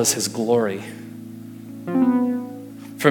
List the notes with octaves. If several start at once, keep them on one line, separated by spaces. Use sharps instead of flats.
F3
C4
B3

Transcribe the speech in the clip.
is His glory. For